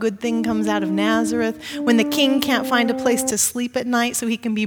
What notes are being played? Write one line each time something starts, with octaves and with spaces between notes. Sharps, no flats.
D#4
D4
C4